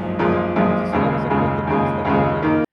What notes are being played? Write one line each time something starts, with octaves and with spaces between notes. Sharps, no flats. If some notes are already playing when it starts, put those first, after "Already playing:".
Already playing: B1 A#2 F3 G#3
B1 A#2 F3 G#3
B1 A#2 F3 G#3
D#2 C#3 G#3
D#2 C#3 G#3
D#2 C#3 G#3
D#2 C#3 G#3
D#3 A#3